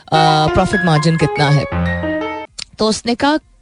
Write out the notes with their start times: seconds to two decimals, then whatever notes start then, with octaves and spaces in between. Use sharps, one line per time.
0.15 F#4
0.27 B5
0.48 F4
0.73 G#6
0.96 C6
1.21 G#4
1.36 C#7
1.48 C#5
1.72 F2
1.86 A#6
2.03 D#4
2.21 A4